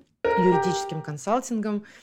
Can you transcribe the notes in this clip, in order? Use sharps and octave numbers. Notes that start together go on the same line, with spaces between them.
A#4
G4